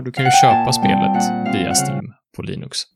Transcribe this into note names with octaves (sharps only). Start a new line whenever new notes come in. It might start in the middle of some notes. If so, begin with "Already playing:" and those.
F5
F#5
G5
G#5
A#2 A5
G3 C4 G5
A#2 F#5
G3 C4 F5
F#5
C#3 F5